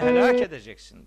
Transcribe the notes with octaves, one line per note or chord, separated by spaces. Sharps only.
B3